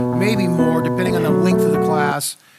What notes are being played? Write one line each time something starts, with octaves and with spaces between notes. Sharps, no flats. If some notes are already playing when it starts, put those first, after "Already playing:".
Already playing: B2 B3
B2
B2
B3
B2
A3
F#3
A3
F#4